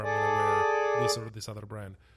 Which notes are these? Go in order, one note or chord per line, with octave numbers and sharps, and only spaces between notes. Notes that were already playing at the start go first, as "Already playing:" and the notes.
G#4 A4 D5